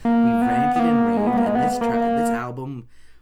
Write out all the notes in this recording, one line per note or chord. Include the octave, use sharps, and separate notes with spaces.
A#3
B3
B3
A#3
G#3
B3
A#3
G#3
B3
A#3
A#3